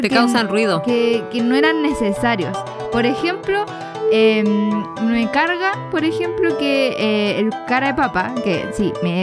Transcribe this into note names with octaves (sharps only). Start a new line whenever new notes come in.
E3 G4
G3
E3
F#3 A4
F#3
F#3 A4
E4
D4
B2
B2 F#4
G4
A3 F#4
F#4
C3 G4
E3
E3
E3 F#4
G4
A3 A4
E3
E4
E3
C4 D5
E4
E4
C3
A2
A2
G3 E5
D4
B2
B3
E4 G5
A5
B2
G5
E3 F#5
E5
A3
D5
A2 C5
A2
D5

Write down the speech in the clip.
Te que, causan ruido. que, que no eran necesarios. Por ejemplo, eh, me carga, por ejemplo, que eh, el cara de papa, que sí, me